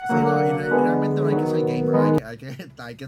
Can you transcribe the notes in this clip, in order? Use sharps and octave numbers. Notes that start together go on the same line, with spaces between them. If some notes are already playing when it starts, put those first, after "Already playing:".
Already playing: F#5
D3 F#3 A#3
D3 G#3 B3
D#3 F#3 B3
D#3 G#3 B3